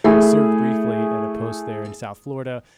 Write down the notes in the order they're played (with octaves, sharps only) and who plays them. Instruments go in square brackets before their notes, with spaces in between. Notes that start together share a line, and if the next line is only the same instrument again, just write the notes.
[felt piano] A3 E4 G#4